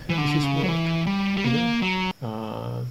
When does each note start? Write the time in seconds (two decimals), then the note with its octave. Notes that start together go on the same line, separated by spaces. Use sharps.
0.10 E3
0.18 D3
0.43 C#3
0.64 F#3
0.68 E3
1.07 G3
1.37 G3
1.44 A#3
1.82 F#3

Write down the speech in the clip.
how does this work? You know, uh,